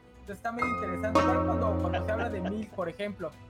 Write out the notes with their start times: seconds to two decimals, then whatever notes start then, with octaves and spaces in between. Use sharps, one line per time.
0.59 F2 D#6 C7
1.15 D#4 C#5 C#6 E6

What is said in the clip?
Entonces está medio interesante. Igual cuando, cuando se habla de Milk, por ejemplo,